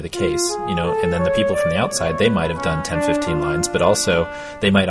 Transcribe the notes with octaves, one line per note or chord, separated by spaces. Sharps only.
F4
G#4
A4
C#5
D5
C#2 B2 A3 C#5
B4
C#4
D4
F4
D4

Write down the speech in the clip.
the case, you know. And then the people from the outside, they might have done 10, 15 lines, but also they might